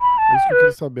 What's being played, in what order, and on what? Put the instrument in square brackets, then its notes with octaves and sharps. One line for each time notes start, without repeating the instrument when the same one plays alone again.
[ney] B5
A5
G5
B4